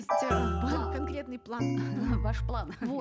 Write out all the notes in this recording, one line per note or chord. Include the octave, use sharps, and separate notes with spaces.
D5 E5 G5 G#5 B5 D6
D#2 F3 F4 G4 G5 E6
B2 C#4 F4
A#1 A2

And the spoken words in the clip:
есть э, План. конкретный план. Ваш план, Вот.